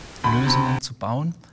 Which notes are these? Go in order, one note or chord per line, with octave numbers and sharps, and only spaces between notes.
D2 B5
C3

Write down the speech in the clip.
Lösungen zu bauen.